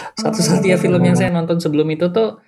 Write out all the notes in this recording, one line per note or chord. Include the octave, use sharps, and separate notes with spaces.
A3
D3
A3
D3
B2 B3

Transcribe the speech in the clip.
satu-satunya film yang saya nonton sebelum itu tuh